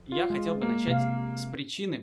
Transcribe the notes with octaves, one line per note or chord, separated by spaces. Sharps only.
F4
G#3
A#3
C3 F5